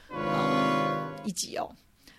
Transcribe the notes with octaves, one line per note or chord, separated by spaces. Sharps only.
G#1 C3 D4 F4 B4 C#5